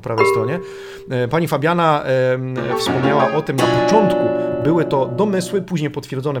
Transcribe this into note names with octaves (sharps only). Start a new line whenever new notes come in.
G4 A#4 B5
A#2
G4 A4 C#6
F#2 A#2 C#4 D#4 F#4
A3 C#4 F4 G4
G#4 C#5 G5 D#6
B2 F3 F#3 D4 E4 G#5